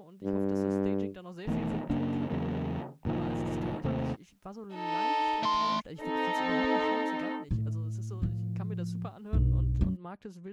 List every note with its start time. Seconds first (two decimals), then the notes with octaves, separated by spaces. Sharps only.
0.23 G2
1.47 E1 E2 D#3 A3
1.90 F#2 C#3 A#3 D4
2.30 E2 C#3 F#3 A#3
3.05 F#1 A#2 D#3 F3
3.84 D#2 C3 A3 C4
4.75 D#4 A4
5.43 A3 C6
6.01 C4 D#4 A4
7.51 A2 A3
8.22 A2 F3
9.33 B1 G2
9.81 F#2